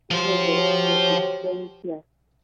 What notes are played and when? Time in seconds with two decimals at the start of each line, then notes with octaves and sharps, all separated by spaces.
0.11 F3 F#4 G4 C5 C#5